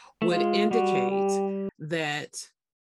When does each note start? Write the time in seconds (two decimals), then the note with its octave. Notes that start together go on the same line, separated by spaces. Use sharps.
0.22 A3
0.31 G#3 F4
0.71 G3 F#4
1.11 G4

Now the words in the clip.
would indicate that